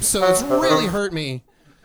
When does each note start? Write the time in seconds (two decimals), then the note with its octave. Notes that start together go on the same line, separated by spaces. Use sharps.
0.22 F#3
0.50 C3
0.62 C3
0.69 D#3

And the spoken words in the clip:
So it's really hurt me.